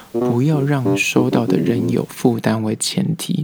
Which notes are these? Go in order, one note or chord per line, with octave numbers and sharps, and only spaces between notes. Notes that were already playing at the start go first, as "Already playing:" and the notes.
A#2
B2
F#2
G2
G#2
G2
F#2
E2
F2
F#2
F2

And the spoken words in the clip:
不要让收到的人有负担为前提。